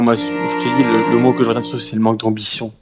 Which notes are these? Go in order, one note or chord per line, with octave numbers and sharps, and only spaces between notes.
F3 D4 A#4